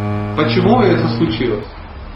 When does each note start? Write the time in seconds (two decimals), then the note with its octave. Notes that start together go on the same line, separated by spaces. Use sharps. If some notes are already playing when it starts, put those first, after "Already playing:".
Already playing: G#2
0.41 A#2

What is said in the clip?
почему это случилось.